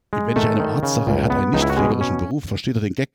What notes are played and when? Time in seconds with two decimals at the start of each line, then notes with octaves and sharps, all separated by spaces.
0.13 G#3
0.36 D#3 A3 A4
0.60 D#3
0.83 C#3
1.07 C#2
1.30 B3
1.54 C#2 D#4
1.62 E4
1.70 F#4
1.77 B2 G#3 G#4
2.01 C#4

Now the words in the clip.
wenn ich einem Arzt sage, er hat einen nicht pflegerischen Beruf, versteht er den Gag